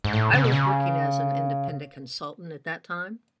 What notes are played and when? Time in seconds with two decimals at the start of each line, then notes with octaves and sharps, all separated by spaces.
0.04 G#2
0.13 A2
0.33 C#3
0.44 B2
0.52 C#3